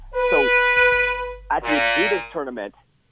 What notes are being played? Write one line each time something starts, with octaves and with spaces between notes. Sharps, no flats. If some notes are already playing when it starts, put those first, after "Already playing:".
B4
A#2